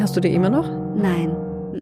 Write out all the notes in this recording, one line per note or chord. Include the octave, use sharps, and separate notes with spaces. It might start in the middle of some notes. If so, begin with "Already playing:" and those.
Already playing: C#2 C#3 F#3 A#3 C#4
E1 D#2 D#3 F#3
E1 D#2 D#3 F#3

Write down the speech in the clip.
Hast du die immer noch? Nein.